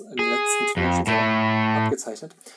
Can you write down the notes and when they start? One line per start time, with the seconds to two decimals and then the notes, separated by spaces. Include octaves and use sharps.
0.19 G#4
0.77 F2
1.07 A2 A3